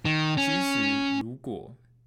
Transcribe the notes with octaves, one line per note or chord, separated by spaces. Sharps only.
D#3
C#4